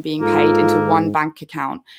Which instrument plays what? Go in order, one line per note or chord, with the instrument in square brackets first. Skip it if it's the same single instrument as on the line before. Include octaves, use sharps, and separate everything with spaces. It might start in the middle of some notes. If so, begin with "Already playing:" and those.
[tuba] G#2 [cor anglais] A#3 [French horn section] F4 [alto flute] A4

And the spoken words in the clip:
being paid into one bank account